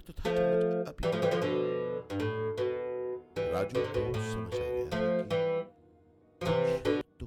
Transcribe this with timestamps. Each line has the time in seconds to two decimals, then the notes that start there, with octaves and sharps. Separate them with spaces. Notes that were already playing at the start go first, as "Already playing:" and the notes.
0.25 F3 A3
1.03 E3 G3
1.12 F3 A3
1.22 E3 G3
1.31 D3 F3
1.42 B2 D3
2.10 G2
2.20 A2
2.58 B2
3.36 E3 G3
3.75 B2 D3
3.84 C3
3.94 B2
4.14 A2
4.52 B2
4.91 F3 A3
5.30 E3 G3
6.41 F3
6.46 C3 E3
6.85 B2 D3